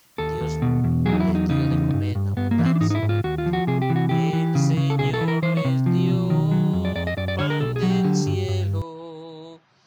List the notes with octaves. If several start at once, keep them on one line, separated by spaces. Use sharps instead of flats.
D#2 A4
D#2
B2
E2
F#3 G#4
D#4
E4
E2
D#4
C#3 D#4
E2
G2
G2
G2 B3
A#3
E3
C4
D4
G#2 D#4
D#4
E4
G#2
F4
D#2 F#4
F4
F3
F#4
C3 G#4
G4
E3
F#4
E3 G4
E3
C#3
C#3
A4
B1 G#4
A4
E3
A#4
E3 C5
C#5
C3
F3
B1
D#3
F#3
F2
D5
F2 D5
D#5
F#2 D5
D5
D3 C#5
A#4
B1 A4
G#4
F#3
G4
D3
G2
G2